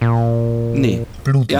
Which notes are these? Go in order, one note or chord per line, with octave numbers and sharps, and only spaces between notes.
A#2